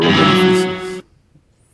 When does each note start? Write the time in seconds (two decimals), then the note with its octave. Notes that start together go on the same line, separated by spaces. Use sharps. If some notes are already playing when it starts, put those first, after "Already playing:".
0.03 E2
0.09 G2
0.14 E3
0.20 G2
0.26 F#3